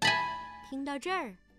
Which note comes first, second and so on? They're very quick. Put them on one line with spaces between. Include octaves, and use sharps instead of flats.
A5 B5 G#5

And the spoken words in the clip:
听到这儿，